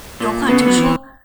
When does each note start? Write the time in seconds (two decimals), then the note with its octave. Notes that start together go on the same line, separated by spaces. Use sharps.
0.20 A#2
0.48 C#3 B3
0.58 D3
0.67 F#3
0.77 E3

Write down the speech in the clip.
有话就说，